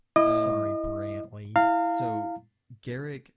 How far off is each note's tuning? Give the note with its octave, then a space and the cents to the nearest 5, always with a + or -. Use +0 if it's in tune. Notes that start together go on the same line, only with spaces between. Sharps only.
E4 +0 D#5 +0 D#6 -45
E4 +0 F5 +0 A#5 -40